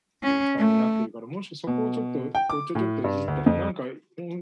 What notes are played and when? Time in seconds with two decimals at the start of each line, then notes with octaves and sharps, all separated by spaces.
0.23 C#4
0.57 A3
1.67 B2
2.35 G5
2.50 D6
2.75 A2
3.04 G2
3.28 D2
3.46 F2